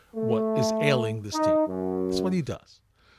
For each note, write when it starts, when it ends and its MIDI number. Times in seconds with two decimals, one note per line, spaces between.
0.15 1.16 57
1.33 1.63 63
1.68 2.30 42